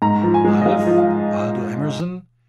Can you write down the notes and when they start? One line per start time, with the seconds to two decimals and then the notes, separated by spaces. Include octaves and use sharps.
0.02 G#2 A#5
0.23 F3
0.34 G#5
0.45 G#3
0.62 D#5
0.66 G#3 F5
0.87 F3
0.98 F5